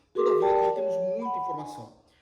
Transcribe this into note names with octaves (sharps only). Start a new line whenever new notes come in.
F#4 G#4 A#4 C6 D6
G4 A#4 D5 G5 A5
C#5
F#5 B5
G#5